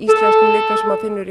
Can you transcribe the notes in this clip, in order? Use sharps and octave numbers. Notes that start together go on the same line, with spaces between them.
A4